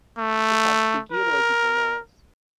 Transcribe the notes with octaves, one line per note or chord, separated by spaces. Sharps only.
A3
A#4